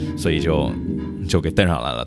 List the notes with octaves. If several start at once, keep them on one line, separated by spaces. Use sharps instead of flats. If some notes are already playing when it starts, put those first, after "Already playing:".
Already playing: F1 D#2 D3
F1 F2 C#3 F3 G#3
E1 D2 C3
D#2 D3 G3